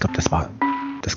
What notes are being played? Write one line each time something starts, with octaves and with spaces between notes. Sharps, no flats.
C4
C#4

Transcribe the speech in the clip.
glaube, das war, das